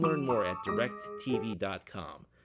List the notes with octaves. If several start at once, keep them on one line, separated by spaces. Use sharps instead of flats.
F3 F#4 D6 E7
A5 C#6 D#6 E6
G#3 D6 D#6 A#6
G4 A4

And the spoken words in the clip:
learn more at directv.com.